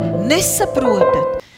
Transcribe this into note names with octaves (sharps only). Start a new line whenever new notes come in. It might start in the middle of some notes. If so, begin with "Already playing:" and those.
Already playing: A#1 A2 E3 D5
C5
D5
C5
C5
B4
C5
B4